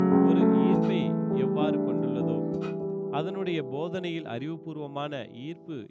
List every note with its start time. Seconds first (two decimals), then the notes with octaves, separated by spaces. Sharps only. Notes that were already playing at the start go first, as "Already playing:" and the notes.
Already playing: C#2 C#3 F#3 A3
0.11 C#2
0.41 A3
0.70 E3
1.00 E3
1.30 G3
1.60 D4
1.89 E3
2.20 E3
2.50 G3
2.80 G3